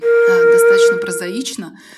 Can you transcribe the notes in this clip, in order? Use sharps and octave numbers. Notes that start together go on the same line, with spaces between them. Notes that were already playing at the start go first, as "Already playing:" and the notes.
A#4